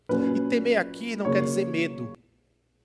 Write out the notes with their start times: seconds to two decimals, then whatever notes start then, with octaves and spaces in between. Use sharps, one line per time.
0.09 A#2 F#3 C#4 B4
1.25 C#3 F#3 A#3 C#5